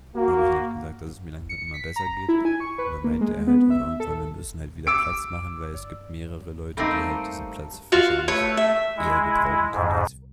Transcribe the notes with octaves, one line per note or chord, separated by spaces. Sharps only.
A#3 F#4
C#7
B6
A#5
E4
G#5
C#6
B4
A#3
G#3
B3
E5
A4
D6 E6 D7
G3 A3 A#3 C4 D#4
F4 F#4 F5
A3 B4 C#5
E5
G#3 E4
F2 G#2